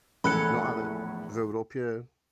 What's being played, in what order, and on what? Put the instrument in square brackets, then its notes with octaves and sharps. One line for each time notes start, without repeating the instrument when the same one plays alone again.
[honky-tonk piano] A#1 E2 A2 [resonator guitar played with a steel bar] C#4 A4 [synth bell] B5 F#6 C#7